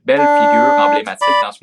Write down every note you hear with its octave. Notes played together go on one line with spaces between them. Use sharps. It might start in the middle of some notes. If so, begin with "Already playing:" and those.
D4
D5 B5